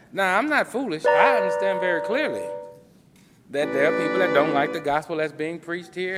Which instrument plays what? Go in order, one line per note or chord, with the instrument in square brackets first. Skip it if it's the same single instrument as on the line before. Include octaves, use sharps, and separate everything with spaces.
[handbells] B4 D5 A#5
[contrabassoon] A1 [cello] B4 D5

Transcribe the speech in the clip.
Now, I'm not foolish. I understand very clearly that there are people that don't like the gospel that's being preached here.